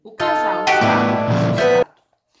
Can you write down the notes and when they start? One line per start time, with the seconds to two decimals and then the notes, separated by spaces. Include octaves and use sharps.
0.19 D#4 F4 A4
0.67 D#4 F#4 G4
0.81 A2 B3 D4 E4 D6
1.28 A#2 C#3 F3
1.58 F3 B3 E5 G6